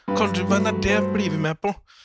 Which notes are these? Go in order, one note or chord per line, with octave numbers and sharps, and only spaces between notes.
G2 G4 B4
F#3 A3
A4 C5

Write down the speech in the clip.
Kanskje, nei, det blir vi med på.